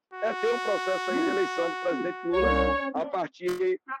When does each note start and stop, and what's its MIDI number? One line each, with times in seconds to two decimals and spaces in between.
0.14 2.50 66
2.34 2.69 36
2.34 2.87 73